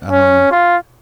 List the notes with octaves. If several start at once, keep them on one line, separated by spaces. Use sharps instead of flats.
C#4
F4